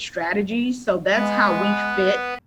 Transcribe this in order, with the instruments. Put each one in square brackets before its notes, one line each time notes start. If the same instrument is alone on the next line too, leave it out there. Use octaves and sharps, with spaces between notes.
[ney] G#3 [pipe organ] B3 B4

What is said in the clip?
strategies. So that's how we fit